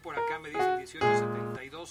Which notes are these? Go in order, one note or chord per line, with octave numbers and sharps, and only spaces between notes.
A#4
G#4
F#4
A#2 G#3 G#4